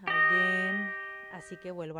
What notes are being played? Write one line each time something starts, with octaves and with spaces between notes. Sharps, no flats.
G4 D#5